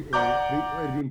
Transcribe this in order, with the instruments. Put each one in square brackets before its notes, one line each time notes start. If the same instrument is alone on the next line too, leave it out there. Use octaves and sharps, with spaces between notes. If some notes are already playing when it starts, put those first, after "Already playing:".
[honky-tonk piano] D5 F#5 A#5 D6 G6